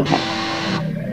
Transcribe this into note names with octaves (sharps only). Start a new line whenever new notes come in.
E3 G4